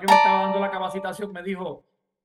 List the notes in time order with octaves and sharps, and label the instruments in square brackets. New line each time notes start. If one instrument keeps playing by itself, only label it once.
[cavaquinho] D5 A5 A#5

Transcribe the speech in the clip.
que me estaba dando la capacitación me dijo,